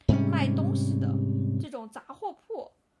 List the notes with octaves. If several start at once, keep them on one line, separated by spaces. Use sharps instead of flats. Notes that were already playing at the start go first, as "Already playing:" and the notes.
G#2 C3 G3 C#4